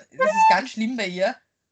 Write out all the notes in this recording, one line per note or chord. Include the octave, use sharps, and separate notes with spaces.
C5
D#5
A5